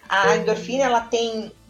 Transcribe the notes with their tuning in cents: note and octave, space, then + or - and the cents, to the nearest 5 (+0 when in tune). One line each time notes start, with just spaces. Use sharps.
F3 +0 A#4 +30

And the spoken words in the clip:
A endorfina, ela tem